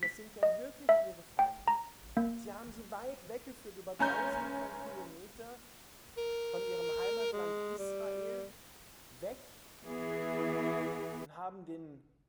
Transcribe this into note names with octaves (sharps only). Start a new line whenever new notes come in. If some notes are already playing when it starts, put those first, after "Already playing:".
B6
D#5
E5
G5
A#5
A#3
F1 C#4 A#5 G6
A#4
G#3
G3
E3 B3 G#4